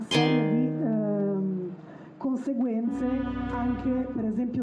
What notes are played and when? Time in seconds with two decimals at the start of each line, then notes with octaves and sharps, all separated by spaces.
0.11 D#3 D5 G#5 C6
2.87 B1 G2 B3 C#4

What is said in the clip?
serie di eh, conseguenze anche per esempio